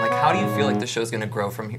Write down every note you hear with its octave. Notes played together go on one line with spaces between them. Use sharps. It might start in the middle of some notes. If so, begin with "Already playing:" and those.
Already playing: C#5
B3
G#2
G#2